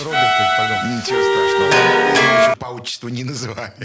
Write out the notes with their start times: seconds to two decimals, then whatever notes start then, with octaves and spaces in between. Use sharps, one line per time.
0.11 E5 F#5
1.06 G4 A#4
1.71 F3 G#3 B3
2.15 A3 A#3 E4